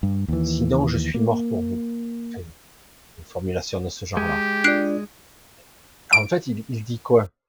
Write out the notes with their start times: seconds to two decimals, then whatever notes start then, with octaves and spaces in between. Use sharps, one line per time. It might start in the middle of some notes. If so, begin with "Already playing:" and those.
0.03 G2
0.28 D#2 E3
1.14 A#3
4.17 G#3 G4
4.64 D4 F4 D5 F#6 C7 D7
6.13 D7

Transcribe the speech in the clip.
sinon je suis mort pour vous. Enfin, une formulation de ce genre-là. en fait, il, il dit quoi?